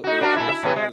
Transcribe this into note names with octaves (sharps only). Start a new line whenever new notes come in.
D#4 F#4
D4 F#4 A#4
A#2 A3 E4
E4 E5
A2 E3 B3
G#3